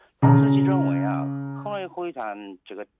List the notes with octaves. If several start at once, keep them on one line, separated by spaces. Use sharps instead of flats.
C#3 A#5